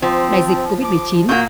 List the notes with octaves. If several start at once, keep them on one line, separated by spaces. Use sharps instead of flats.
F3 C4
D6
A#2 A#3 F#4 G6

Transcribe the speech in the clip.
Đại dịch COVID-19